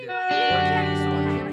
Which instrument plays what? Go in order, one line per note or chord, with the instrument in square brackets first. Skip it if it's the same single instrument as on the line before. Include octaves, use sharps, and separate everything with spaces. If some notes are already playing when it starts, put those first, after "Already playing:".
[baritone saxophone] F#4
[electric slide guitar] D4
[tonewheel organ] F#2 D3 G4
[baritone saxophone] A3